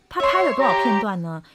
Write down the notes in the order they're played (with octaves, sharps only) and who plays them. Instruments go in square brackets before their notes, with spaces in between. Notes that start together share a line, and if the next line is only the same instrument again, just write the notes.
[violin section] C#5 [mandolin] E5 C6
[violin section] G4 [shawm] A#5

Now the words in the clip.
他拍了多少片段呢？